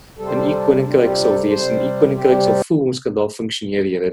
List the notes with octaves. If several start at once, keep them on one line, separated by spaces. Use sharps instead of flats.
C3 G3 A4
C5
A4
C3 G3 D4
F4
G4
A4
C3 G3 C5
C3 G3 G4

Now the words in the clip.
in u koninkryk sal wees en u koninkryk sal voel ons kan daar funksioneer Here